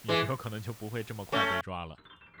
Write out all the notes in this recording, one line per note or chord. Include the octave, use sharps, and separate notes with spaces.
E3 G#3
A3 C#4